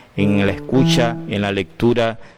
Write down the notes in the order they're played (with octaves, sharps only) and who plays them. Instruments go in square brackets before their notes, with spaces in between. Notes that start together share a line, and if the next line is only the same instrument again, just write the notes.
[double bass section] D3
E3